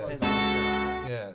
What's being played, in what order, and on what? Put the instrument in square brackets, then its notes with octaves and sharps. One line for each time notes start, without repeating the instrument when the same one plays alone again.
[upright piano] C#2 [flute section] F#4 [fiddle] A4